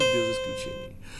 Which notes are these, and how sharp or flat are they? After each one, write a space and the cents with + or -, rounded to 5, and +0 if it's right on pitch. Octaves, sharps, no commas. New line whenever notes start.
C5 -10